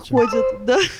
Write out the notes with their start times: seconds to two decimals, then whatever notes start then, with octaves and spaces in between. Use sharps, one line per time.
0.17 A5
0.22 D#6
0.28 E6
0.33 C5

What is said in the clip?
Потом выходят, да.